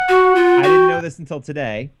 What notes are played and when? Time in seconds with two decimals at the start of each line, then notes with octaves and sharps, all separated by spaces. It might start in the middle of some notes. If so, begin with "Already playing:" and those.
Already playing: F#5
0.09 F#4
0.35 F4
0.62 F#4 G5